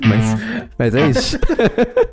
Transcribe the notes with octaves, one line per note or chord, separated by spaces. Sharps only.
A2
G#2